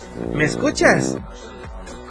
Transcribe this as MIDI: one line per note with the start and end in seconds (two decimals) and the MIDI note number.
0.16 0.73 34
0.80 1.15 36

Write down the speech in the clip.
¿me escuchas?